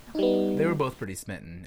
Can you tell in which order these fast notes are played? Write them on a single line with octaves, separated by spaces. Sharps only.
D#4 G3 B3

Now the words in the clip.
I'm like, oh They were both pretty smitten.